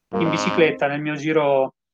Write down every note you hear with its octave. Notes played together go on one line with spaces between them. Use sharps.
G#2 F#3 A#3
C4 D#4
C4 D#4
C4 D#4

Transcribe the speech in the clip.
in bicicletta nel mio giro